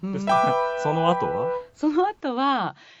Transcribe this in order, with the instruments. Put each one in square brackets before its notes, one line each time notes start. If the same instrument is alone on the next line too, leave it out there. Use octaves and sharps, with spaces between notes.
[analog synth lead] B4 [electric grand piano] E5 G5 D6